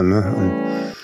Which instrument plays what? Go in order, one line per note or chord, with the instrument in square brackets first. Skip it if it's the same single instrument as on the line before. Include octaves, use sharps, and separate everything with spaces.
[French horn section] E3 G3 A3 C#4